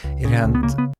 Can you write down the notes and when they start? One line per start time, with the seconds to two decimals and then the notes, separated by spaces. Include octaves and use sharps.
0.04 C#2
0.25 C#3
0.45 C#2
0.55 B3
0.63 C#3 A#3
0.78 B3